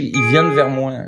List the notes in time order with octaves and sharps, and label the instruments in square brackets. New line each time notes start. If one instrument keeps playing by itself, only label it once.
[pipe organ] G#4 [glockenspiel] D7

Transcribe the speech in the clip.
Ils viennent vers moi.